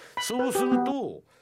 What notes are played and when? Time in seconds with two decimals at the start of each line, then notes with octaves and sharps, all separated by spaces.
0.17 B5
0.39 B4
0.55 G4
0.72 B3